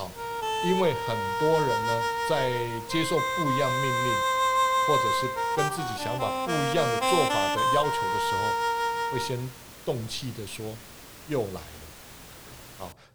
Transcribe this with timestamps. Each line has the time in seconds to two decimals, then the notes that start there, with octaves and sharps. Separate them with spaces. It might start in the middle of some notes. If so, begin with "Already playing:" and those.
0.14 A#4
0.42 A4
0.82 A#4
2.89 C5
3.16 C5
3.44 C5
5.36 A#4
5.57 G4
5.70 G4
5.78 F#4
5.98 D4
6.19 C4
6.47 A#3
6.74 A#3
7.01 C4
7.29 D4
7.57 C5
7.83 A#4